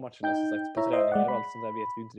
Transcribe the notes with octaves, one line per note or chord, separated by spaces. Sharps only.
D#4 G5 G6
E4 C#5 E5 A#5
C5 D#5 E5 C6
G#3 D5 F#5
B5